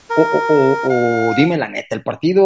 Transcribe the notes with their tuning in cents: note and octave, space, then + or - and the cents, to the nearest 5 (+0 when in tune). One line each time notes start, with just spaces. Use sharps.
A#4 -5
F5 +35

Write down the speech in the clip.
O, o, o, dime la neta, el partido.